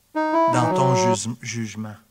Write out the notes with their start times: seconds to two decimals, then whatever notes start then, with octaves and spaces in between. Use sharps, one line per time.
0.15 D#4
0.33 E4
0.52 D#4
0.61 E3
0.70 F#3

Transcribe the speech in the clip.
dans ton jugement.